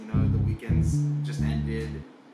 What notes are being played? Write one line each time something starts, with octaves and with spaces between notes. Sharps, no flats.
G1 C2 G2 C3
A1 D#2 E3
D3
D2